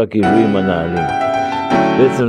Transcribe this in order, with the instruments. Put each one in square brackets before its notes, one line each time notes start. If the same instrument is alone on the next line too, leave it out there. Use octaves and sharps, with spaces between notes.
[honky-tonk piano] C#3 G3 B3 E4 F#5
G5
G5
E5
G5
A5
D3 F#3 A3 C#4 E4 G5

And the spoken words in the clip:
הגילויים הנעלים. בעצם